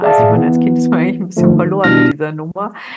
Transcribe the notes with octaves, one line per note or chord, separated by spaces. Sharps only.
G#4 D5 E5 F5 A5
E3 B3
G#2 D3 F3 A3
D#3
B2 G3 D4 E4 F6 A#6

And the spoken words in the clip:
Also ich Mhm. meine, als Kind ist man eigentlich ein bisschen verloren mit dieser Nummer.